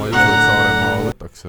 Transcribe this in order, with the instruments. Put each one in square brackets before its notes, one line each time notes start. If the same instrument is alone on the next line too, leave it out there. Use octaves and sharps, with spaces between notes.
[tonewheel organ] A2 D3 [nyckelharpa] F#5 A#5